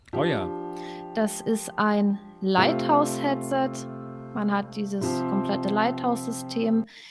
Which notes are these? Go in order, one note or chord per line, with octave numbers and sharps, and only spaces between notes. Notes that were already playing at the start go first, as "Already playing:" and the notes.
F3 D4 G4
C3 A3 C4 F4
C3 F3 C4 G4